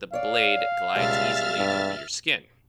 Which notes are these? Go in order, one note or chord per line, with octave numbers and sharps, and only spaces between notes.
C#5 D5 F5
C#2 B2 G3 G#3 E5 F6 A6
G2